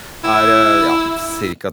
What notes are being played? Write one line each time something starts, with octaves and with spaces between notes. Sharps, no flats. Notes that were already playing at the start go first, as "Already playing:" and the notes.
E4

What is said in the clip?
er eh, ja, ca.